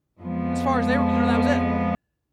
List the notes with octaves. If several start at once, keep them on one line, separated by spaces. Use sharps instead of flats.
F2 F3 G#3 B3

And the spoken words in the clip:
As far as they were concerned, that was it.